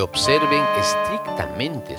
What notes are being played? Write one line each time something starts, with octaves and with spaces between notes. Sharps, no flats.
D#5 C6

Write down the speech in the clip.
observen estrictamente